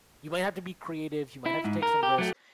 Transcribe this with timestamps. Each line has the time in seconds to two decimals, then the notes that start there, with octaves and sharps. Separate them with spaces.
1.46 E4
1.64 G#2
1.83 A#4
2.03 G4
2.18 F#3 A3